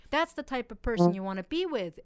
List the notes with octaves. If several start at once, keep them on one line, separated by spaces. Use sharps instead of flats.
F3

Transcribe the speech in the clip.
That's the type of person you want to be with.